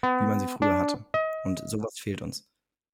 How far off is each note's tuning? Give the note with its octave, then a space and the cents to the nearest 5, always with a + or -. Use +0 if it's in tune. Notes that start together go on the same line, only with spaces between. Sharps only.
B3 +35
D4 -15
D#5 +30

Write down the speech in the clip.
wie man sie früher hatte. Und sowas fehlt uns.